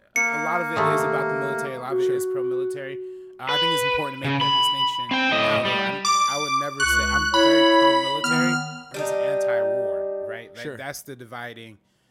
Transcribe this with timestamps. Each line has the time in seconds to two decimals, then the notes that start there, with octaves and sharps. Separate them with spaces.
0.16 A#3 C#7
0.76 D#3 G#3 A3 G4 A4 E5
1.90 F#4
3.49 B4
4.24 C#3
4.41 B5
5.11 C4 G5
5.31 A2 D#5
5.65 G3
6.05 D6
6.80 C#2 C#6 F#6
7.34 E4 C#5 B5
8.24 D#3 B3 F6
8.94 G3 D4 D#4